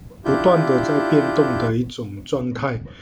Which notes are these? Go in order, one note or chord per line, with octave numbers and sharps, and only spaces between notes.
D4 E4 F4 G4 G6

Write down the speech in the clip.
不断的在变动的一种状态